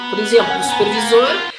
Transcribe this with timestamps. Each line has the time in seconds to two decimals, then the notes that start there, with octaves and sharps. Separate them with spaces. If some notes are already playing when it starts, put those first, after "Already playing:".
Already playing: B3 A#5
0.39 C#4 G#5
0.50 F#5
0.61 G#5
0.69 B3 A#5
0.82 B3 A#5
0.98 A#3
1.13 B3
1.27 F4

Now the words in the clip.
por exemplo, do supervisor,